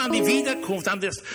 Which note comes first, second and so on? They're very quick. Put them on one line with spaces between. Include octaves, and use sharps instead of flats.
D#5 E4 C#4 G#4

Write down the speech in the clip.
an die Wiederkunft, an das,